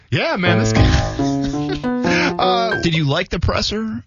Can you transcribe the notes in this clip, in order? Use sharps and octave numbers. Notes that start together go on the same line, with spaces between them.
A2
G#1
C#3
D3
B3
F3
F#3
G6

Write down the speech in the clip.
Yeah, man, this guy. uh, Did you like the presser?